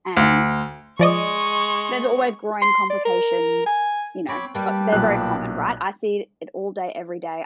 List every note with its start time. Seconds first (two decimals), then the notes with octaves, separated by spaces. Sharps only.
0.17 D2
0.99 F3 G#3 D5 D#5 C#6
2.62 C6
2.90 D5
3.05 A#4
3.66 G#5
4.29 B3 C4 C#5 B5 D6
4.55 G3 A#3 G4 B4 A5
4.92 B1 A#2 F#6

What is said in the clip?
And there's always groin complications you know, uh, they're very common, right? I see it all day, every day.